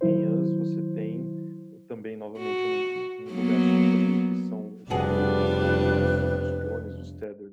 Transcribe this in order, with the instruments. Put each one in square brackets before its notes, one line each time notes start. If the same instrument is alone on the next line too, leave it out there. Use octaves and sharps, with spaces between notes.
[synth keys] D#3 F#3 E4 C5
[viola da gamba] F#4
F#3 A#3 B3
[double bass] F1 [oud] G2 B2 G#4 [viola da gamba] G3 D4 F4 [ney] B4